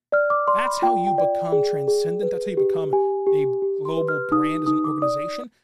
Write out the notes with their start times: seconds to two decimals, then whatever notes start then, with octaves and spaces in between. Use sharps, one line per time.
0.12 D5 F6
0.30 D6
0.48 D5 C6
0.66 B5
0.82 F4 G5
1.07 G5
1.18 D5
1.52 G#4
1.88 G#4
2.23 B4
2.57 G4
2.93 G4 G#5
3.27 G4
3.62 G4
3.85 C6
3.97 B4
4.08 F6
4.32 D#4 D#6
4.67 D#4 D#6
4.84 D6
5.02 D5 D#6